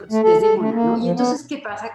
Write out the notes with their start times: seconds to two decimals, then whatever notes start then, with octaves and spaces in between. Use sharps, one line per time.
0.11 A3
0.23 A4
0.41 A4
0.60 A3
0.74 A#3
1.02 F3
1.16 B3